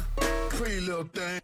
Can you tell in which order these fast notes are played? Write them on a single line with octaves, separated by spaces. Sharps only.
C#5 E4 A#4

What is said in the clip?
Pretty little thing.